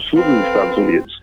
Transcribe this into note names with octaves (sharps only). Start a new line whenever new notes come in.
C4 A4 B4 F5